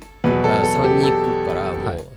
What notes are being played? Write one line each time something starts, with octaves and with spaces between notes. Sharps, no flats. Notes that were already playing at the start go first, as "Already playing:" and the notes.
E2 B2 F#3 B4
A4
A4
G4
A4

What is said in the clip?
ら3に行くからもう、はい。